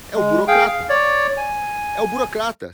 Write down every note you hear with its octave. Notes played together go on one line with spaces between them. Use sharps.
G#3
G#4 F5 G5
F5
C#5 D5
G#5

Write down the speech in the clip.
É o burocrata. É o burocrata.